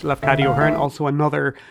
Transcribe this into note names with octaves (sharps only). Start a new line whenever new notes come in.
D2 E5
A3 F5
E3 E5